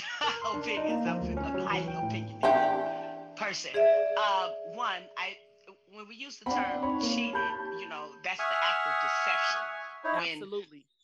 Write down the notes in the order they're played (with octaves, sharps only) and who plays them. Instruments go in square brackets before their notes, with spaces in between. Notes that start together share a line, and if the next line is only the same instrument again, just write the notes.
[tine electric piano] A#4
C6
D4
D#4
A#3
F3
D2
C#4
F#3
E3
G5
A2
[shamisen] E3 D4 G4
[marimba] G#4 D5 E5
[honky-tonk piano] C4 D4 [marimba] F#5 [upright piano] B5
[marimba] D#4 [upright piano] C#5 [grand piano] B5
[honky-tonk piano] A#3
[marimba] G4 [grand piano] A5 B5 G6
[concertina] E5 F#5 G#5 C#6 D#6 F6
D#4 E4 C#5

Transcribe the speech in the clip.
opinions. I'm a highly opinionated person. Uh, one, I when we use the term cheated, you know, that's the act of deception. When, Absolutely.